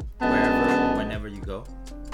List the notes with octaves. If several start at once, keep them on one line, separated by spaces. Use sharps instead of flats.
F#2 D3 G#3 B3 D#5 A5